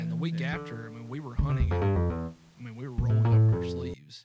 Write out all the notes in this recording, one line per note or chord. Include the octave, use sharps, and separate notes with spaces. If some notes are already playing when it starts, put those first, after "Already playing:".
Already playing: E3
D3
D3
C3
E2
F2
G2
F2
E2
A#2
A2
A#2
A2
F2